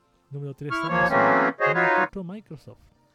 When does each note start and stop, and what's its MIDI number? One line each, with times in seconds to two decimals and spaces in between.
0.71 0.87 64
0.71 0.87 85
0.71 0.87 89
0.88 1.08 39
0.88 1.08 53
0.88 1.08 58
0.88 1.08 73
1.09 1.49 52
1.09 1.49 54
1.09 1.49 57
1.09 1.49 58
1.09 1.49 60
1.09 1.49 61
1.60 1.72 66
1.60 1.72 68
1.60 1.72 72
1.60 1.72 73
1.60 1.72 75
1.74 2.04 63
1.74 2.04 65
1.74 2.04 66
1.74 2.04 71
1.74 2.04 73